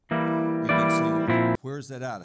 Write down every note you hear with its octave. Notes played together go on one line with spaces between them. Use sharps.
E3 G3 A#3 E4
E3 G3 A#3 E4 D5
A#2 F3 C4 E4